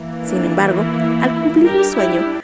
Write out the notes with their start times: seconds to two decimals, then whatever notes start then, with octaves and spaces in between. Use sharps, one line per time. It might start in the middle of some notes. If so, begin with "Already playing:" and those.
Already playing: E3 A#3
0.24 D4
0.71 E4
1.63 G3 D4 G4 A#4
1.93 E4 G4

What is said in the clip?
Sin embargo, al cumplir mi sueño,